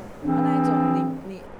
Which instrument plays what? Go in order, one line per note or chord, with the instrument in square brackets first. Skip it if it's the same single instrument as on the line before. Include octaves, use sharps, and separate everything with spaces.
[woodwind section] E3 C4 D4 G#4